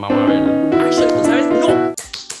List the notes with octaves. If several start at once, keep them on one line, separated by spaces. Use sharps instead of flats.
B3 C4 D4
D#3 C#4 D#4
B3 C#4 D#4
D#3
E4 F#4
B3
B3 D#4 F4
B2
D4 E4
B3
B3 D#4 F4
B2 E4 F#4